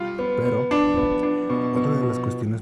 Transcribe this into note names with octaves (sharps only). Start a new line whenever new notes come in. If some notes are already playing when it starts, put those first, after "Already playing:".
Already playing: G3 F4
B3
B3
D4
B3
D4
B2
B2
B2